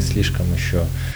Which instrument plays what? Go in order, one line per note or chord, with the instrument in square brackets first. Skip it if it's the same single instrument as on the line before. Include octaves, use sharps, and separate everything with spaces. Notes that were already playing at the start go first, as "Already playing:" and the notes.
Already playing: [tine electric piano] G1 F2 C3